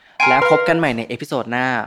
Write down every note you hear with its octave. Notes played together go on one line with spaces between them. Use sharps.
A#4 G#5 C6 D7
A#4 B4 F5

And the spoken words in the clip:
แล้วพบกันใหม่ใน episode หน้า